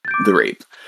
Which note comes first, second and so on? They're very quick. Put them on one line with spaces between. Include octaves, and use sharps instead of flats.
A6 G6 D7 D6